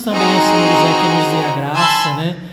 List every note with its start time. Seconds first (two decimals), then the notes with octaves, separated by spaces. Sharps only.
0.12 C4 D#4 F#4 G#4 A#5
1.77 G#5 A5 B5 C6 E6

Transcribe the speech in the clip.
também a São José que nos dê a graça né,